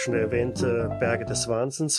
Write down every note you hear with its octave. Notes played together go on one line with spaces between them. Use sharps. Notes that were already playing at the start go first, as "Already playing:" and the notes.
Already playing: C5
F#2 E3
G1
G2 F#3
G1 D#5
E5
G2 F#3 F#5
E5
B1